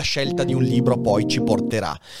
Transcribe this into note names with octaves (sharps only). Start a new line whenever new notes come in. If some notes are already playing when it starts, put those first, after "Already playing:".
F3
C3
A#3
A#3
D#4
A#3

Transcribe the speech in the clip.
scelta di un libro poi ci porterà.